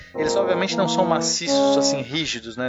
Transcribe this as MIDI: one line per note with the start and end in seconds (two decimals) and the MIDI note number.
0.15 0.62 46
0.15 0.62 56
0.15 0.62 60
0.15 0.62 70
0.70 1.32 52
0.70 1.32 58
1.47 2.00 49
1.47 2.00 56
1.47 2.00 61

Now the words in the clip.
eles obviamente não são maciços, assim, rígidos, né?